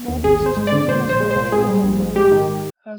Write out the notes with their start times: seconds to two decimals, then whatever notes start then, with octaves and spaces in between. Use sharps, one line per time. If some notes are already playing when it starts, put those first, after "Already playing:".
0.08 D#2
0.24 G#1 G#4
0.40 G#1
0.46 C5
0.56 G#3
0.67 D5
0.72 D3
0.88 A#2 C5
1.05 A#1 C5
1.20 G#3
1.31 C5
1.36 A#2
1.52 G#2 G#4
1.68 G3
1.84 A#1
2.00 G#2
2.15 G#3 G4
2.31 D#3